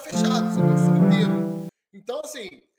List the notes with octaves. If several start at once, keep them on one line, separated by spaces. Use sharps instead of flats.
F3 A3
D3 F3
E3 G3